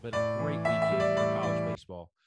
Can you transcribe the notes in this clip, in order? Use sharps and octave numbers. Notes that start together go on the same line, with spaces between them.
A2 D5
E3
A2 E5
E5
G3
D5
A2 D5
E3 D5